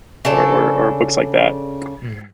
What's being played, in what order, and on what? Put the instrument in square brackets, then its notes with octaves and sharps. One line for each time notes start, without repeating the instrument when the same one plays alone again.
[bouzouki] C#3 D4 A4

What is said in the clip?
or, or, or books like that. Mm.